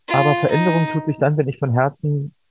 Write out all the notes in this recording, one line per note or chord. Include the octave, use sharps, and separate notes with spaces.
F4
D#4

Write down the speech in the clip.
Aber Veränderung tut sich dann, wenn ich von Herzen